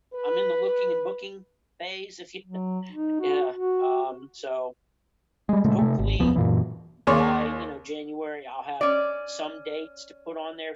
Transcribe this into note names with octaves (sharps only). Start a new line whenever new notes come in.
B4
F#3
D#4
F#4
F#4
G3 G#3
A#2 C#3 G#3 A3
C3 A3
G#1
E1 C#2 F3 B3
F#2 A#2 E3
D#2 G#4 C#5 D5 C6 C#6
C#4 D5